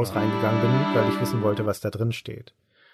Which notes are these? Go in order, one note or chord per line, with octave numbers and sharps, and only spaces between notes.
G3 D4 E4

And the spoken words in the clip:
Haus reingegangen bin, weil ich wissen wollte, was da drin steht.